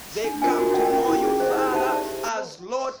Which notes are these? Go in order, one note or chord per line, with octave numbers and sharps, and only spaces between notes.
D4
F4 A#4 D#5 G#5
F#4
A#4 D#5 G5
C#4
E4 G4
G#4
C5 D#5
D#4
G4 C5 E5 A5